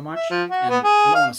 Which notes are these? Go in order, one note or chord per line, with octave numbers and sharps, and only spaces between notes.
E5
F3
F#4
B3
G#4
F5